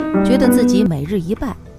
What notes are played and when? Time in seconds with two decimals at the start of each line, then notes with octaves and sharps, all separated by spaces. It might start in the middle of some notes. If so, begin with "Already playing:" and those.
Already playing: D#4
0.14 G3
0.44 B3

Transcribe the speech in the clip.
觉得自己每日一拜，